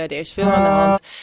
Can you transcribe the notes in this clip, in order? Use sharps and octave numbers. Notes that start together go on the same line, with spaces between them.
G3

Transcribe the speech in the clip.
Er is veel aan de hand.